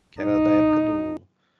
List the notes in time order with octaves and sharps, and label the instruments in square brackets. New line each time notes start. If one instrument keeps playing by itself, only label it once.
[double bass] D#4